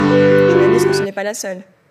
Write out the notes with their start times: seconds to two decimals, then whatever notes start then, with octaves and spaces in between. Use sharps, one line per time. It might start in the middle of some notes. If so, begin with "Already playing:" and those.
Already playing: G2 D3 G3 B3
0.11 B4
0.31 G4
0.49 F4
0.52 F#4
0.84 G4